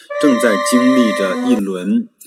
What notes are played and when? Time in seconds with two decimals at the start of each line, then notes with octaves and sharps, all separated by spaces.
0.11 D5 C6 A#6 B6
1.22 B3